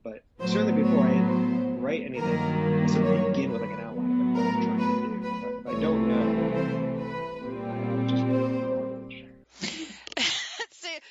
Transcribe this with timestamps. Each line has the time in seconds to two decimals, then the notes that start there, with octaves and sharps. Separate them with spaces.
0.40 A2 F#3 B3 C5
0.84 C#5
1.28 C5
2.16 G2 D#3 F#3 A#3 A#4
3.04 C#5
3.47 B4
3.91 A2 F#3 B3
4.35 A#4
4.79 B4
5.23 B4
5.67 C2 C3 E3 A3 C4 C#5
6.11 C5
6.55 C5
6.99 B4
7.42 A#2 G3 C4
8.31 C5